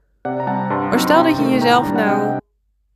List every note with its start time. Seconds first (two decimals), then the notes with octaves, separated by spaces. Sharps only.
0.25 C3 D5 F#5
0.40 A#5
0.47 G3 C4 F#5 A5
0.70 G2 A5 C6
0.92 F#3 C4 D#4
1.06 C6
1.15 C3 G5 A#5
1.38 D#3 A3 D#4
1.61 A2 G5 A#5
1.83 G3 D4
1.96 F#5
2.06 C3 D#5 G5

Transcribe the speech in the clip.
Maar stel dat je jezelf nou